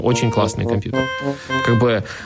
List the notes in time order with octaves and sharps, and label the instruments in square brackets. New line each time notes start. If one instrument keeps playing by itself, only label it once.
[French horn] A#2 [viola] A#4
[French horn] A2
A#2
[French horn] C3 [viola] C5
[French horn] C#3
[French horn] C3 [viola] C5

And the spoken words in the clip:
Очень классный компьютер. Как бы